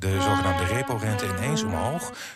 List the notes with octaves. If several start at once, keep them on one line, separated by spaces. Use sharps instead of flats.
C#4
B3
A3
B3